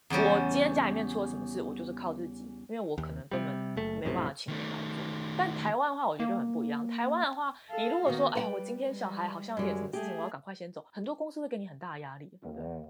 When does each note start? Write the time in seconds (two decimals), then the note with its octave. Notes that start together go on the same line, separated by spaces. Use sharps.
0.10 E2 C#3 G3 C#4
2.98 D#2
3.31 C3 G3
3.77 F#1 A3
4.04 A#1 F#2 A2 C3
4.48 D#3 A3
6.20 A#3
7.70 A4 F5
8.06 D#3 A#3 B3 F#4
8.35 G3 B4 F#5 G5
8.84 G3 G#3
9.57 F#2 G3 G#3
9.93 A3 G4 G#4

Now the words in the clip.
我今天家里面出了什么事，我就是靠自己，因为我可能根本没办法请人来做。但台湾的话，我觉得就很不一样。台湾的话，你如果说，哎呀，我今天小孩好像有点什么事情，我要赶快先走，很多公司会给你很大的压力，对